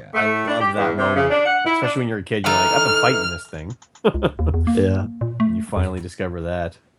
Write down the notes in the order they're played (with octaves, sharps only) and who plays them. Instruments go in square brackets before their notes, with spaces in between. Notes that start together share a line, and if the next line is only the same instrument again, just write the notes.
[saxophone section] A3
D4
G4
E2
C3
C#3
D4
F#5
E4
D4
[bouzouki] E3 D#4 A4 [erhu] F6
[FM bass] C#2
D#2
E2
A#3
A#2
A3
F2